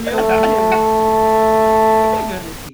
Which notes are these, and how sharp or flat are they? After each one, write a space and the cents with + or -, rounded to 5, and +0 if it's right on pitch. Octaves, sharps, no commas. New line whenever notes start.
A3 +0